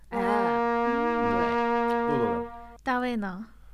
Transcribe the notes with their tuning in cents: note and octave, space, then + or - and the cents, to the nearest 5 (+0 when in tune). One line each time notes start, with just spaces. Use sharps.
A#3 +15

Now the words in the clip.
哎，嗯，嗯对，露露呢？大卫呢？